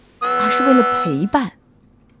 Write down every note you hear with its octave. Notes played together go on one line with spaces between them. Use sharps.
B3 E6